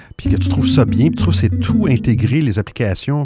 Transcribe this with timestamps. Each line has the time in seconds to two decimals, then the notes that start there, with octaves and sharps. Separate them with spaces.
0.25 F#2 B3 C#4
0.46 C#4
0.57 A#3 C4
0.72 D3
0.88 A3 B3
1.19 F#2 G#3 A#3
1.52 B3
1.60 A#3
1.68 D3 A3 B3
1.83 G#3 A#3
2.14 C3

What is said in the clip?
puis que tu trouves ça bien, puis tu trouves que c'est tout intégré, les applications,